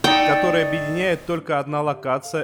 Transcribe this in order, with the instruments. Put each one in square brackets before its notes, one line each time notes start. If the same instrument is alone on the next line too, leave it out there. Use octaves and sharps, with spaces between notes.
[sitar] A3 D#4 D5 [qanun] G5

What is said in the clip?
который объединяет только одна локация.